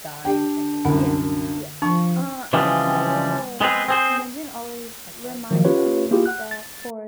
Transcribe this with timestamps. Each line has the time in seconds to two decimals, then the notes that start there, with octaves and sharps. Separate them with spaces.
0.25 D4 G4 G5
0.85 C2 F#2 D3 F#5
1.82 F3 D4 C#6
2.53 C#3 E3 F3 G3 G#3
3.61 G#3 B3 C4 G#4
3.88 C4 G#4 C5
5.51 D#3 F3 F#3
5.65 C#4 F4 G4 B4 C#5
6.11 A#3 E4 F4 G4 G#4
6.26 F#5 F#6
6.51 A6